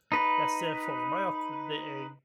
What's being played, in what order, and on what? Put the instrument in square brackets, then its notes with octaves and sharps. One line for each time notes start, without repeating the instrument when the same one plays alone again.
[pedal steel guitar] D#4 B4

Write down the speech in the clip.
Jeg ser for meg at det er